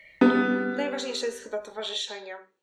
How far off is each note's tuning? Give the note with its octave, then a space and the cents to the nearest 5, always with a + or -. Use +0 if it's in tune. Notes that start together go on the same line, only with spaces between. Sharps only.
G3 +0 B3 +15